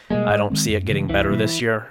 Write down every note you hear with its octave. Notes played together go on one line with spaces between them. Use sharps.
B2 G3 G#3 A#3
G#2
D#3 G#3 C4
F#2
C#3 E3 G#3
C#2 E3
B2 G3 A#3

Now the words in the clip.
I don't see it getting better this year.